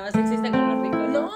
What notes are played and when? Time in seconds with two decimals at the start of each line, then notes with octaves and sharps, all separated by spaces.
0.14 A3
0.53 C4
0.92 E4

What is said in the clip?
más existe con los ricos. No,